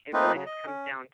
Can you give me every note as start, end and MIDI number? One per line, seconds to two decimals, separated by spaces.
0.13 0.32 57
0.13 0.32 58
0.13 0.32 60
0.13 0.32 63
0.13 0.32 65
0.13 0.32 71
0.34 0.44 49
0.34 0.44 54
0.46 0.65 75
0.66 0.89 61